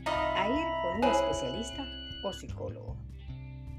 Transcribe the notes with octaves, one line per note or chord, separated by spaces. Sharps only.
D#4 F4 D#5 E5 A#5 B5
E4 G#4 C5 C#5 G#5 F#6